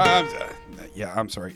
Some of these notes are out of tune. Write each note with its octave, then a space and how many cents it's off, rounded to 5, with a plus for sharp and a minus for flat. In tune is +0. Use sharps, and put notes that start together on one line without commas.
A#4 -15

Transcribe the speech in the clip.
Uh, uh, yeah, I'm sorry.